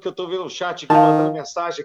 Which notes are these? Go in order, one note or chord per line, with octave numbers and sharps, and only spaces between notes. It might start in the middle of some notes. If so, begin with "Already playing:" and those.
D#3 F5 A5